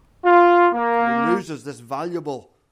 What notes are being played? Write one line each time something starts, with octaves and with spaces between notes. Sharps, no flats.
F4
A#3